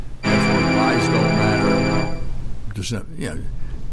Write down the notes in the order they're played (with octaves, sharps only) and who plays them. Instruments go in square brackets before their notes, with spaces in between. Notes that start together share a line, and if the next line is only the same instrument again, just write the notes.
[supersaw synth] G#2 C3 E3 D7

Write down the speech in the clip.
Therefore, lies don't matter. Does you know,